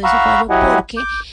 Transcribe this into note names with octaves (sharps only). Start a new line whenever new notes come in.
F5 F#5 A#5 B5 C#6 E6
F#3 E4 G4 D#5 F#5 G#5
D6 G6